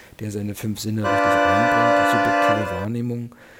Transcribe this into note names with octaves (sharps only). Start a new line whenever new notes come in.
D4 F4 B4 C5 D5 F#6